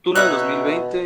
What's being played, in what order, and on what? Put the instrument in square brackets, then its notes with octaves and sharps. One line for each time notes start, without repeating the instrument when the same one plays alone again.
[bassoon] B2 [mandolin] D#4 C#5 E5 [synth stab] F#6